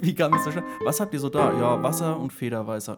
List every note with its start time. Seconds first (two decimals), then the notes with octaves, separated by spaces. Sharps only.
0.32 C4 D4 D#4 C6 A6
0.81 A4
1.38 E3 A#3 C4 G4 G#4